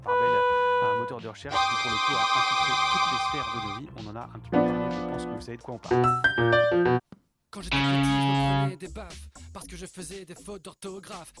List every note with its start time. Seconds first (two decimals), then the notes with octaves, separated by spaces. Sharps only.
0.08 B4
1.51 G5 C6 D6 D#6
4.52 F3 B3 D4
5.91 B2
6.04 E6
6.24 G6
6.38 A#2
6.53 D5
6.72 F3
6.85 B2
7.73 C#3